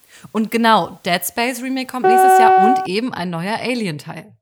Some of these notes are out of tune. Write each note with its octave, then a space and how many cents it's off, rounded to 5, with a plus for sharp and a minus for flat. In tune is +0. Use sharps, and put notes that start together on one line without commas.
F#4 +30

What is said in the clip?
Und genau, Dead Space Remake kommt nächstes Jahr und eben ein neuer Alien-Teil.